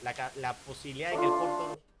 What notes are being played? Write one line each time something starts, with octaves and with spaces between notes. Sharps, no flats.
A3 D4 F4